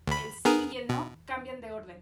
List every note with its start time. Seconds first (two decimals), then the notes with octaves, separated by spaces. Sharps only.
0.08 D2 B5
0.45 B3 G#4 A#4
0.89 B2